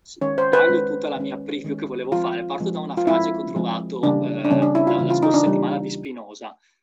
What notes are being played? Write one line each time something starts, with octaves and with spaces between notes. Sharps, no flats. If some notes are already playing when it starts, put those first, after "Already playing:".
D#3 G#3 C#4 C#5
C5
B4
D#3 G#3 C#4
D#3 G#3 C#4
D#3 G#3 C#4
F3 G#3 C4 F4
F3 G#3 C4
F4
F3 G#3 C4 E4
F3 G#3 C4
C#3 E3 G3 A#3 D4
D4
C#3 E3 G3 A#3 C#4
D4
E4
F4
C#3 E3 G3 A#3
F4
D#4
D4
C#3 E3 G3 A#3